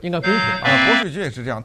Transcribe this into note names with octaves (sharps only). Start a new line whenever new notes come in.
F#3 F5 G6
A#3 C4 B4 D5 E5 F5